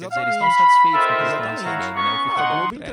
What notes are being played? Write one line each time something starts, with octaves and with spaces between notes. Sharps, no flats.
F5
B5
C4 D#4 F4 A4 A#4 E5
E4 C#5 F5 F#5 A#5
B3 C#4 C#6
D#4 F#5 C6